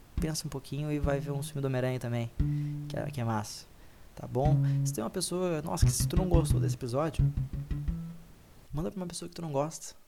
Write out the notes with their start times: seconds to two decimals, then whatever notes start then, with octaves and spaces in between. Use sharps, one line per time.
0.18 F3
1.04 D#3
2.40 D3
4.45 C#3
5.82 B2
6.00 C3
6.17 D#3
6.34 D3
6.50 B2
7.19 C#3
7.37 C3
7.53 C#3
7.71 D3
7.88 E3